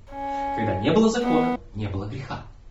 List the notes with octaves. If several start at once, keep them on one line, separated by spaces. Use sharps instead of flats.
C#4
B3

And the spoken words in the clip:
Когда не было закона, не было греха,